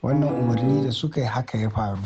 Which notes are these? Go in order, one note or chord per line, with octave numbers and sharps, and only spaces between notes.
C#3
E3
A#2
G3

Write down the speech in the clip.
Wannan umarni da suka yi haka ya faru.